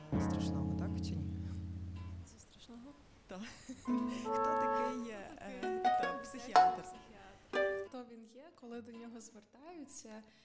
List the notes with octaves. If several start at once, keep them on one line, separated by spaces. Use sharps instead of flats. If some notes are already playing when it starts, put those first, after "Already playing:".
F2 G#2 C#3
A2 B3 C6
A4 C#5
F#4
D#5 F#5
C#5
F#4
G4 D5